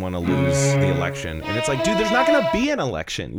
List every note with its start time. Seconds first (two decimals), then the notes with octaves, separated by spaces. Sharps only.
0.24 C#3
1.43 D#4
1.75 E4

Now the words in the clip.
want to lose the election. And it's like dude there's not gonna be an election.